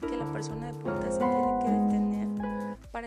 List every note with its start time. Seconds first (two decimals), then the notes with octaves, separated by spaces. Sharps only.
0.02 D4 E4 A#4
0.20 D3
0.85 F2 G#2 C#5 A#5 F6
1.20 B3 B4 F#5 B5 C6
1.66 G#3 D#4
2.40 B4 G#5